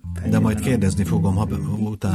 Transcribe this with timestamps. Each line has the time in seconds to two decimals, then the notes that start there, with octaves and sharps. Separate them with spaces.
0.04 F2
0.25 E3 A3 C4
0.45 E2
0.65 D3 G3
0.86 E2
1.06 E3 A#3
1.27 E2
1.47 D3 G3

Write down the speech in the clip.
de majd kérdezni fogom ha, utána.